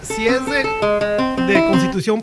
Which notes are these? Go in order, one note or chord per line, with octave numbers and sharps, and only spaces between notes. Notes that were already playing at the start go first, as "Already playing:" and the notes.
A4
C4
A4
A4
G#3
G#3
C4
C4
E4
C4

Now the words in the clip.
si es de, de constitución